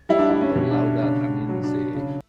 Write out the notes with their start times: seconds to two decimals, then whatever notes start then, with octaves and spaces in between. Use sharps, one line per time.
0.09 G3 E4
0.19 D4
0.30 E4
0.41 C#4
0.56 B2
0.71 D4
1.02 C#3 D4
1.49 F#3
1.64 D4
1.95 C#3